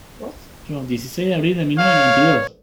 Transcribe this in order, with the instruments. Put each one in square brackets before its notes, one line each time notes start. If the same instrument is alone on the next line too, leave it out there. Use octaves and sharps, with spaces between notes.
[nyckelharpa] C#5 [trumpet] F5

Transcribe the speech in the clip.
¿Vos? Yo, 16 de abril de 1992.